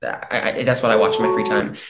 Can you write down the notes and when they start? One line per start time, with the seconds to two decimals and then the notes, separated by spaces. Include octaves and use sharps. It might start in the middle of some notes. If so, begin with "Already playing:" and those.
0.91 A4
1.20 F#3